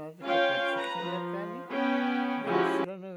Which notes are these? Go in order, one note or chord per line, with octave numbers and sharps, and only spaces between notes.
C#4 F4 C#5 F5 G5
B4 A#5
F3
B3 C#4 G5
F3 G#3 C#4 E4 F#4 G4